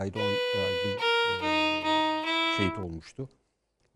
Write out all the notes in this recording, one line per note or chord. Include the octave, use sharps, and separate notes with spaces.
B4
A#4
D#4
D#4
E4